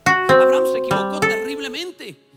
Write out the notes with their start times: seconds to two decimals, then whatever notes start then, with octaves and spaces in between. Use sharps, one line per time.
0.06 F#4
0.29 C4
0.91 G3
1.22 A4